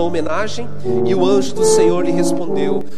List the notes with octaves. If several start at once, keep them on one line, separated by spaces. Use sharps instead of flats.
A#2 F#4
C4 C#4
D#2 F3 A4
F3 C#4 E4
F2 G3 F#4 G4 A4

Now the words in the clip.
homenagem. E o anjo do Senhor lhe respondeu: